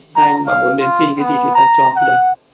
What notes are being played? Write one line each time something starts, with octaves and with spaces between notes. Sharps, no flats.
A#5
F5
F4
B3
A#5
F#5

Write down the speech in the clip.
Ai mà muốn đến xin cái gì thì ta cho cái đấy.